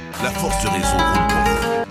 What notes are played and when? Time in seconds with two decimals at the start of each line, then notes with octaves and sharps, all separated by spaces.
0.19 G3
0.35 G3
0.50 G3
0.66 G3
0.83 C#4
0.99 E4
1.15 G#3
1.29 G#4
1.46 A#4
1.62 A#3